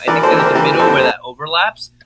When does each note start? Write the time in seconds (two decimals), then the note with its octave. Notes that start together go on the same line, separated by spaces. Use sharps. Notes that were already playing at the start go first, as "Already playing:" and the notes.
0.08 E3 A#4 D5
0.23 A4 C5
0.32 E3
0.40 G4 A#4
0.55 E3 G4 A#4
0.79 F2 A4 C5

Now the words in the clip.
I think there's a middle where that overlaps,